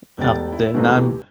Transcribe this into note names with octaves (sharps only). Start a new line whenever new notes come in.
E1 A3 G4 G5 A6
E4
D#2 G#2 B2 A3 C4 D#4
E3 G4